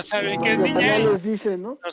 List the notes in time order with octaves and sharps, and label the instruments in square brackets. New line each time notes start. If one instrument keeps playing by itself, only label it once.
[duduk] E3 [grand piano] B3
[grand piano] A#2
D#4
D#4
C#3
C#3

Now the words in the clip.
saben que es los niña. les dicen, ¿no?